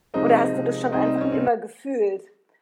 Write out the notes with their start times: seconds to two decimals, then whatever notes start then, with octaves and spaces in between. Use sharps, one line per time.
0.14 C3 F3 G#3 C4 D#4
0.53 C3 F3 G#3
0.92 C3 G3 C4 D#4
1.21 C#4
1.32 C3 C4